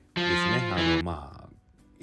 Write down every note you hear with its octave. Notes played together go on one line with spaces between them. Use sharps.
F3
E3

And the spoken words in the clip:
ですね、あの、まあ、